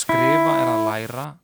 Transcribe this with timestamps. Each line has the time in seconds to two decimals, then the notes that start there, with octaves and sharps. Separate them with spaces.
0.09 E4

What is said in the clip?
skrifa er að læra